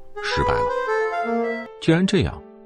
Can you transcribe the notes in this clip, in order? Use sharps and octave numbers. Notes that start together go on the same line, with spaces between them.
G#4
B4
B4
C5
A4
F5
A#3
E5